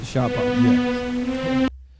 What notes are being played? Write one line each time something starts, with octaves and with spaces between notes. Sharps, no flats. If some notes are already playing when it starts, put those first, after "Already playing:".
B3
C4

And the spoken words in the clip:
the Shot Pod. Yes.